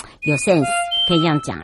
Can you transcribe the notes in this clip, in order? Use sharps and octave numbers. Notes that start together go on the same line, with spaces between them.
D#7
F5
G7
E6